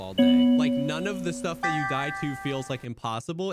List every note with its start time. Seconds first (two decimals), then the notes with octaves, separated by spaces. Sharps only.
0.18 B3 C#5 F#7
1.63 G5 D6 G6 A6 B6